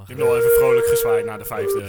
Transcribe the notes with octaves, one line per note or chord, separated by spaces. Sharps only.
A#4
A#4
G4